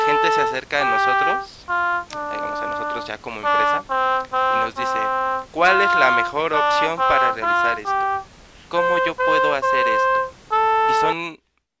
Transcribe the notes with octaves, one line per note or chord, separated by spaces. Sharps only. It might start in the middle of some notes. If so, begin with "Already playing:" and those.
Already playing: A4
G4
F4
D4
D4
C4
C4
C4
F4
D4
C4
F4
G4
C5
C5
C5
A4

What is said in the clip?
gente se acerca a nosotros, digamos a nosotros ya como empresa, y nos dice, ¿cuál es la mejor opción para realizar esto? ¿Cómo yo puedo hacer esto? y son